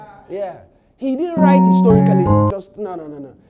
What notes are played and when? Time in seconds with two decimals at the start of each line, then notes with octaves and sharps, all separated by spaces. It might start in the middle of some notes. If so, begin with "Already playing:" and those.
1.37 F#3 C4 A#5
1.90 C#3 G#5
2.26 G#2 C5 A5 C6